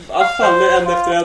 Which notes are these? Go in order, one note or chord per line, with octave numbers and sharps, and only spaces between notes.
F5
C5
F4